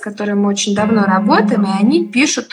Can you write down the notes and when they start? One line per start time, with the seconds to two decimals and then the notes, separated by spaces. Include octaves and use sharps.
0.78 F#3 G#3